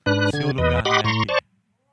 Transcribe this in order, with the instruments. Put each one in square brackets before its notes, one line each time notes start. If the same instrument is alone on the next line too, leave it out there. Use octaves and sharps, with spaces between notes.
[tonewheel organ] G#2 D4 B4 F#6
D3 G#6
E2 B4 D#5
G4 D#5 F#5 B5 C6 D6
A2 A#5 C6 C#6
C5 D5 A5 C#6